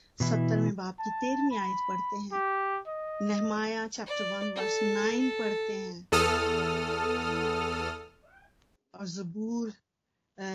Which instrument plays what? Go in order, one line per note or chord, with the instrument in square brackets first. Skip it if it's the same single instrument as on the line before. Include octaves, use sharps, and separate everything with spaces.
[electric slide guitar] B2 E3 E4
[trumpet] A5
B5
G4
D#5
[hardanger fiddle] D5
A4
A4
[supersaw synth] E2 A4 D#6 F6